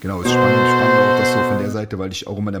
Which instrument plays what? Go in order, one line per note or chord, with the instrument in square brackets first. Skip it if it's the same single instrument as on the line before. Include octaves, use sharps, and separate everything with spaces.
[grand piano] B2 [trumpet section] F#4 A4 C5